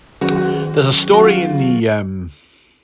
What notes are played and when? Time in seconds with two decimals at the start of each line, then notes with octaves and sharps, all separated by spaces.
0.21 D#3 F#3 C#4 F#4 G#4
0.37 F#4
1.13 F#4
1.24 F4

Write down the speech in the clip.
There's a story in the um,